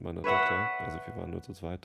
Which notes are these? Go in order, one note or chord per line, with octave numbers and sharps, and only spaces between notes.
B4 C#5 E5 F#5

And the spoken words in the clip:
meiner Tochter, also wir waren nur zu zweit